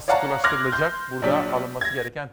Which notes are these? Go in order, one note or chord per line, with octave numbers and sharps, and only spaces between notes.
C#5 D5 F5 F#5 A5 A#5
C6 D6 F6 F#6 G#6 A#6
C6 G6
A#1 F#3 D4 B6
G#6 A#6